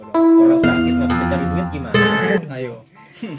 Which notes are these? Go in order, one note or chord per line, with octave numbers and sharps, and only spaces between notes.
E4
E2 F5
F2
G#3 A4